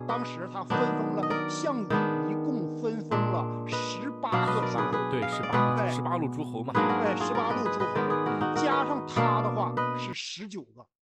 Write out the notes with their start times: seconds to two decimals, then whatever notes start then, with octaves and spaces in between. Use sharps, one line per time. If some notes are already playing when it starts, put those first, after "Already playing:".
Already playing: B2 D4 G#4
0.09 B4 D#5
0.70 D#3 F#3 B3 D4
1.23 D#5
1.30 A#4 D5
1.90 D#3 G#3 B3 D4
3.11 A#2 G#3 D4
3.72 B4 D#5
4.32 B2 F#3 D4 D5 F5
4.47 B4 D#5
4.62 A#4 D5
4.78 G#4 B4
4.93 G#4 B4
5.22 F5
5.32 D#5
5.43 D5
5.53 B2 G#3 B3 G#4 B4
6.75 G#2 F#3 A#3 D4 G#4 B4
6.89 F#4 A#4
7.05 F#4 A#4
7.20 F4 G#4
7.35 A#4 D5
7.50 B4 D#5
7.65 G#4 B4
7.80 B4 D#5
7.95 D#3 G#3 B3 A#4 D5
8.10 G#4 B4
8.26 F#4 A#4
8.41 D#4 F#4
8.56 F#4 A#4
8.71 B4 D#5
9.16 B2 A#3 D4 D5 F5
9.77 B4 D#5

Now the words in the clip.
当时他分封了项羽，一共分封了十八个诸侯，对，十八个十八路诸侯嘛，哎，十八路诸侯，嗯。加上他的话是十九个